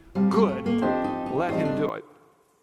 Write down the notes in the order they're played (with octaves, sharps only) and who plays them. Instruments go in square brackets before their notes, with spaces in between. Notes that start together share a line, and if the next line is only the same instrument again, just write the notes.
[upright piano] F3 C4 F4 [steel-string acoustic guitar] G3
[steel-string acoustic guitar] G3
A3
A#3
[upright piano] F3 C4 G4 C5 D#5 [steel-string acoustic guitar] D4
[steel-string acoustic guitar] D#4
D#4
[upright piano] D#3 G3 C4 D#4 A4 [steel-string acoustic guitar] F4
[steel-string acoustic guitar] D4